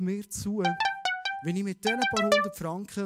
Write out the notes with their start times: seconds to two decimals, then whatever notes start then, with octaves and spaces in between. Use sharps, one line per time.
0.65 G5
0.80 A5
0.85 G5
1.05 F#5
1.25 G5
1.87 G5
2.02 G5
2.17 E5
2.32 D5